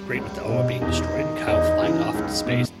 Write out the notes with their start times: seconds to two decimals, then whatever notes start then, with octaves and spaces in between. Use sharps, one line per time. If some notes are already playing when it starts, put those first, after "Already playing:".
Already playing: G3 G4
0.16 C#2
0.49 B2
0.82 E2 D#4 D#5
1.15 D#3
1.47 E2 D#4 D#5
1.81 C#3 E3
2.14 C#2
2.46 B2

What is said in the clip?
great with the Oa being destroyed and Kyle flying off to space,